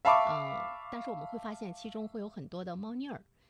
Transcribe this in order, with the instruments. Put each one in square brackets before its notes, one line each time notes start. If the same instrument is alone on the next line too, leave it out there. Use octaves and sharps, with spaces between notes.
[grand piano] E5 F5 A5 B5 C#6 D6